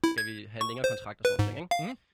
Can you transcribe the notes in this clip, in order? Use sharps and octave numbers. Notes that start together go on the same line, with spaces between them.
E4
G#6
C#6
C5
B4
G#2
F5